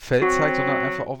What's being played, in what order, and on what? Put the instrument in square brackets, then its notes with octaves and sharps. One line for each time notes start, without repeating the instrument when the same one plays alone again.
[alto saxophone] F#3 [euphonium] C4 [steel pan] F#4